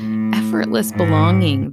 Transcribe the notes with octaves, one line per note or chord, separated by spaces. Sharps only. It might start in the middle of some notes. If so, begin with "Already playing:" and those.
Already playing: A2
G#2